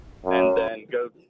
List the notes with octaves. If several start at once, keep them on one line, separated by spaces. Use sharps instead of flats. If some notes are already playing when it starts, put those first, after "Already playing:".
F#2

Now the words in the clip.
and then go